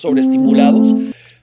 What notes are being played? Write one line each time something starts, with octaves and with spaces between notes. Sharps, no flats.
C4
A3